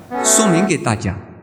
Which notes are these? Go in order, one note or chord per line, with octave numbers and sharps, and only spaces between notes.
A3 B3 C#4 F#4 A4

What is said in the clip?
说明给大家，